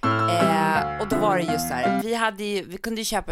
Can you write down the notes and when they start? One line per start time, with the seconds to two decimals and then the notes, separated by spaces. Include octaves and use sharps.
0.03 A2 E6
0.11 F6
0.19 E6
0.39 E3 G3 E6
0.75 D2 F5
1.11 D3 F3 E5
1.48 E2 F5
1.83 C3 G3 F5